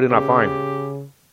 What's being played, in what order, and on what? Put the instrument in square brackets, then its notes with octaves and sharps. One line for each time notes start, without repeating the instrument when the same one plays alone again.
[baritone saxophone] C#3 [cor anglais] G4